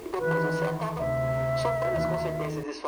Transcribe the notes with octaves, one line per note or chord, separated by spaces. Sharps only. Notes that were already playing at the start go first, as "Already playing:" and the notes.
D#3 E3 B4
D2 C3 E5
D#2 E3
D#3